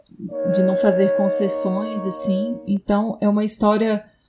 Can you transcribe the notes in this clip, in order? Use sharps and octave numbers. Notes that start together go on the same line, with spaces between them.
A#3 D#4 C#5